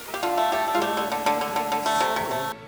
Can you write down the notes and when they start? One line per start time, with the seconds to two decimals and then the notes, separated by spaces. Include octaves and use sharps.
0.14 G4
0.23 D3 F4
0.37 A3
0.52 A3 G4
0.68 A3
0.75 F4
0.82 A3 G4
0.97 D3
1.12 D3
1.26 D3
1.41 D3
1.56 D3
1.72 D3
1.86 A3
2.01 C3
2.16 C3
2.31 A3